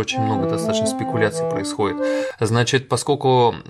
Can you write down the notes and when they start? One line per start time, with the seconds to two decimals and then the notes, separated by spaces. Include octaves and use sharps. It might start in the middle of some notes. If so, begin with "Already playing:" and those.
0.12 C4
0.35 E3
0.59 A3
0.83 C4
1.07 E3
1.30 E3
1.53 D4
1.77 D4
2.00 C5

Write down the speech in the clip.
очень много достаточно спекуляций происходит. Значит, поскольку